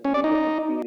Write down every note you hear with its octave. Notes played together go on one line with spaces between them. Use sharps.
C#4
D5
D#4